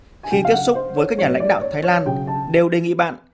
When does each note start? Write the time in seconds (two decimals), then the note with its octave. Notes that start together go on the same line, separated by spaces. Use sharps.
0.23 G#5
0.31 C#3 F#3 G5
0.45 F5
0.53 F#5
0.75 C5
0.96 C#5
1.18 A2 F#3 C#5
1.40 D5
1.61 C#5
1.83 C#5
2.05 C#3 F#3 G5
2.27 A5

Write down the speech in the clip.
khi tiếp xúc với các nhà lãnh đạo Thái Lan, đều đề nghị bạn